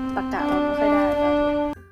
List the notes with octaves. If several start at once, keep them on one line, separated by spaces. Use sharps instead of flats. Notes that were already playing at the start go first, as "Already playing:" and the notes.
Already playing: C4
D4
D4
D4